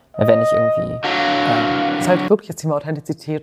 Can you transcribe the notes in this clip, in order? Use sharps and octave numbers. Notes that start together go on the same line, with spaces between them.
D#5
D3 F#3 F5